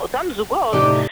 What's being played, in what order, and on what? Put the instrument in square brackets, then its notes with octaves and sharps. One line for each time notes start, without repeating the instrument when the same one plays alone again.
[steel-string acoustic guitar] A2 C3 D#4 [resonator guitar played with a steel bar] G4 D5